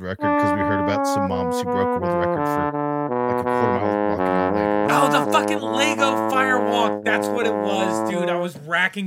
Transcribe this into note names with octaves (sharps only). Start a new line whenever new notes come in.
D4
D4
C#4
B3
B3
F3
D3
D3
B2
B2
G#2
F#2
G#2
D3
G#2
A2
A2
G#2
G#2
G#2
A2
F3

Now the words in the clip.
record because we heard about some moms who broke a world record for like a quarter mile walking on legos Oh, the fucking Lego firewalk. That's what it was, dude. I was racking